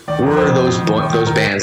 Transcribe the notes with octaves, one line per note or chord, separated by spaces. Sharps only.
D#3 D5
F2 A#4
F2 C5
F2
F2
D#3
D#3
D#3
D#3 A#4